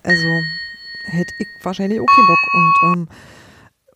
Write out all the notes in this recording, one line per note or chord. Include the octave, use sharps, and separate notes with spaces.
A#6
C#6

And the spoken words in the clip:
Also hätte ich wahrscheinlich auch keinen Bock. Und ähm,